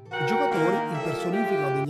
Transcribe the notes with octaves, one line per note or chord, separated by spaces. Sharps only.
F#4 A#4 F#5 G5
D#3 A#3
F3 G3 A#3 A4 E5
G#3 F4 G4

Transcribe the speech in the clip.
I giocatori impersonificano degli